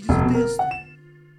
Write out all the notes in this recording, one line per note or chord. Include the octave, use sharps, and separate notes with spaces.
F1
B2
A#4
F#5
E7